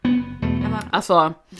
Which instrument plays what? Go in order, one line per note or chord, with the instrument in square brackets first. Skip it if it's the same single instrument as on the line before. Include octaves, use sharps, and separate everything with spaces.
[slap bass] F#1 B3
E2 B2 A3
F#3